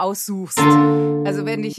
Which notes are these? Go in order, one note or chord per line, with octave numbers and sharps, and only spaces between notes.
D3 A#3 F4 A4 A#4